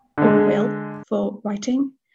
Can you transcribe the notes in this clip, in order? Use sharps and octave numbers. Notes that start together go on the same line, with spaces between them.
D3 G#3